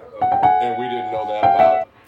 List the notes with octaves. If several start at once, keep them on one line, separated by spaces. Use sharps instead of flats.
F#5
G5
F#5 G#5
F5 G5
E5 F#5